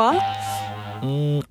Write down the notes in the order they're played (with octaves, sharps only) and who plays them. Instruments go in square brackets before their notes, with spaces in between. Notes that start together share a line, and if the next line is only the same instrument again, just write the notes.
[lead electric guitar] G#2 [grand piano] G5